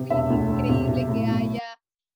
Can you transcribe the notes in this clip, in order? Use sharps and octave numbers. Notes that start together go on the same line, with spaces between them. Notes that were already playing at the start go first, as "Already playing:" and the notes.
Already playing: C3
E1 E5
D2
E1
C3
B1
A2
B1